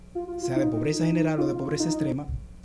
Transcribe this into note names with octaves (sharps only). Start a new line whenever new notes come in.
F4
F4
F4
D#4
F4
D#4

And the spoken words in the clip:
sea de pobreza general o de pobreza extrema,